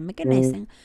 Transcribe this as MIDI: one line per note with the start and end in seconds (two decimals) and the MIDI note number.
0.24 0.48 48